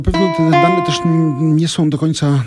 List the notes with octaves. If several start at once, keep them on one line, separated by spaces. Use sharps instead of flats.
E4
F4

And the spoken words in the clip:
pewno te dane też nie są do końca